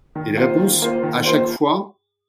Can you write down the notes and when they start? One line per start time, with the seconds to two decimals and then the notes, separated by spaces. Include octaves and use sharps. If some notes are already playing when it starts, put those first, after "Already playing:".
0.15 D#3
0.37 A#3 F4 C5
0.59 D#3
0.82 A#3 F4 C5
1.03 D#3
1.26 A#3 F4 C5